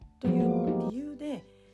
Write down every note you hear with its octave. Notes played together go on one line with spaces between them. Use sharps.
F3 F#3 G#3 B3
A#3
D#4 G4